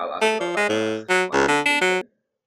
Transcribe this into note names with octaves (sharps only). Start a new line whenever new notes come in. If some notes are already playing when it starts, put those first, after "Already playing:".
A3
F3
G#3
A2
F#3
C#2
D3
D4
F#3